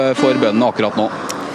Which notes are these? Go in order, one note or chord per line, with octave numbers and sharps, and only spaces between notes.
D4